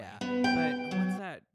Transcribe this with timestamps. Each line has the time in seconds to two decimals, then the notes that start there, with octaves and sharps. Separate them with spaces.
0.21 B3
0.44 G5
0.91 F#3